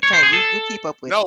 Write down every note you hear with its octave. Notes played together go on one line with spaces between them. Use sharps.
C#5
C5
G#4
A4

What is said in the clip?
chain. You you keep up with it. No,